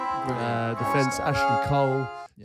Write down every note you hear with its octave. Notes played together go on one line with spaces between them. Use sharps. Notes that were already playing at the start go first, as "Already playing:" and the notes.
Already playing: C4 E4 E5
G#4
C4
C#4 C#5 C#6
C#4
G#4 F5 F6
G#4
F4